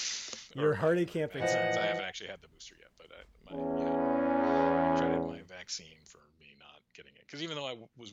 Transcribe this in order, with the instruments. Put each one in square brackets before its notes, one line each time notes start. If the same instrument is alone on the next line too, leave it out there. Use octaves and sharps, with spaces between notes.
[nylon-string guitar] E3 F3 [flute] D#5 [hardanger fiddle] F#5
[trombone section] E2 C#4